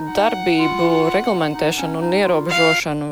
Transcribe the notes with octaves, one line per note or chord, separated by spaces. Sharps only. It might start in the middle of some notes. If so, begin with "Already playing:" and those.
Already playing: D#4
F#5
F4
D#4
C#4
D#4
F4
F5